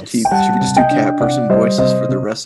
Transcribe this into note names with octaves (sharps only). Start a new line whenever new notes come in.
G5
G3 F#5 A5
C3
D#5 G5
D4
C3 D5 F#5
G3 C5 D#5
C3 C5 D#5
C3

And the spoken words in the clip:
Oh, keep? so Should we just do cat person voices for the rest